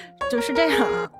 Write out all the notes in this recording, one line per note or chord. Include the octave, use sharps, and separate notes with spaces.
C#5
A#4
A#4
G#4
G#4